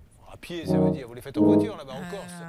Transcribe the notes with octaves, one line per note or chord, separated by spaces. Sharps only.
F#2 D#3 F#3
G#2 E3 A3 D#4